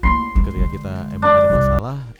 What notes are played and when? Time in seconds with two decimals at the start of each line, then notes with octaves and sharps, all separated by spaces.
0.03 A3 A#3 C6
0.35 G#3
0.56 D3 G#3
1.22 D4
1.50 C2